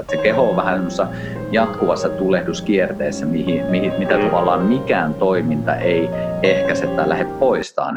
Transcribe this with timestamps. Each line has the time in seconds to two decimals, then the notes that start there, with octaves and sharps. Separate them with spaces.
0.08 D#3 C#5
0.18 F2 C5
0.30 C#5
0.40 F2
0.56 G3
0.72 F3
0.88 C4
1.03 A#2
1.19 G#3
1.35 D#3 C5
1.51 G2
1.57 G#4
1.67 G2
1.78 A#4
1.83 G3
1.99 D#3 C#5
2.15 F2
2.31 F2
2.47 G#3
2.62 G3
2.78 G#2
2.94 G#2
3.10 C#4
3.26 F3
3.42 A#2 C#5
3.58 A#2
3.69 D#5
3.74 C4
3.85 C5
3.90 C3 C#5
4.05 G#3 G4
4.14 G#4
4.21 F2 A#4
4.37 D#3 C#5
4.45 C5
4.53 G3 A#4
4.61 C5
4.69 C#3
4.85 C#3
5.01 C#4
5.16 F3
5.33 A#2
5.48 A#2
5.64 A#3
5.81 C3 C#5
5.96 F2
6.12 F2 D#5
6.29 G3
6.44 C#3 C#5
6.60 C#4 C5
6.76 F2
6.86 G4
6.92 G3
7.07 D#3 G4
7.24 A#3
7.40 C3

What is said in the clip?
Että se keho on vähän semmoisessa jatkuvassa tulehduskierteessä, mihin, mihin, mitä mm. tavallaan mikään toiminta ei ehkäise tai lähde poistaan.